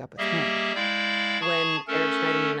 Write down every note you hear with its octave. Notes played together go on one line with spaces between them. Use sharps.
G3 A#3 G4 G#4 D#5 E5
G#3 E4 D5 F5 G5 G6
G#4 A5 C#6 G#6
A3 C#4 A4 A#4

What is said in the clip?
up with him. When Eric Schneiderman and